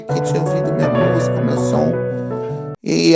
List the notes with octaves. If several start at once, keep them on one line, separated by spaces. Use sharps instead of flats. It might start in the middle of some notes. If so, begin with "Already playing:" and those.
Already playing: A3
D3 B4
D3
F#3 C#5
A3
B2 D5
C#5
B2
B4
F#3 D5
B3
B2 C#5
B2
F#3 B4
B3
A3 A4
D3